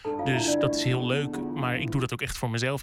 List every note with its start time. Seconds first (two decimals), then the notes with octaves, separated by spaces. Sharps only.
0.05 G2 A4 A5
0.19 F4 F5
0.26 D3
0.33 E4 E5
0.47 D4 E4 D5
0.69 A3
0.91 E2
1.12 D3
1.33 E2 F4
1.55 F3
1.77 E3